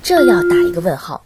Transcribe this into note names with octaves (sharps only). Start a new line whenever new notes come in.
F4